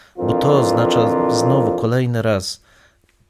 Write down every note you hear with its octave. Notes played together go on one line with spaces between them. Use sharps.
F2 E3 C4 D4 F4 A#4